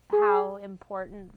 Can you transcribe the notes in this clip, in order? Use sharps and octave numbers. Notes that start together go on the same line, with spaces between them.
G#4